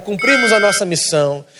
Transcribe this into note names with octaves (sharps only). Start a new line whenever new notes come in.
E6 F6 G6 C7 C#7